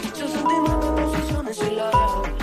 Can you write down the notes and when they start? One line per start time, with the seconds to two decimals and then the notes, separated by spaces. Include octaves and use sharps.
0.14 E2 D#4
0.46 B5
1.56 F3 G#4
1.93 G3 C5 B5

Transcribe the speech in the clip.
69 posiciones y la dejo.